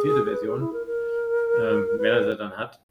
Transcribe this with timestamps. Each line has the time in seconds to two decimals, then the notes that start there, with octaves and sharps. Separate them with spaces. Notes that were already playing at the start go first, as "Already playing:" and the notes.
Already playing: G#4
0.32 B4
0.46 G#4
0.60 E4
0.73 A#4
0.87 A#4
1.98 B4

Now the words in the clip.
vierte Version, ähm, wenn er sie dann hat.